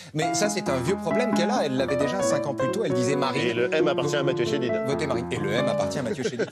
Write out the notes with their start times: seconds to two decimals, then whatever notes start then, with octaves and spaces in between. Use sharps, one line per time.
0.22 E3 F5
0.44 G#3
0.66 F2
0.88 G#3
1.11 G#3 E5
1.33 G#3
1.56 G#3
1.78 F2
1.88 D5
2.00 B3 D#5
2.19 A2 C#5
2.31 D5
2.46 A2
2.59 C5
2.68 F#3
2.90 F#3 C#5
3.12 B3
3.35 A2
3.56 F#3
3.79 F3
4.02 D3
4.24 F3
4.46 A3
4.69 A3 E5
4.92 F2
5.14 F3
5.36 D3
5.58 G#3 D5
5.81 F#2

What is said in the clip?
Mais ça, c'est un vieux problème qu'elle a. Elle l'avait déjà cinq ans plus tôt. Elle disait Marine. Et le M appartient à Mathieu Chédid. Votez Marine. Et le M appartient à Mathieu Chédid.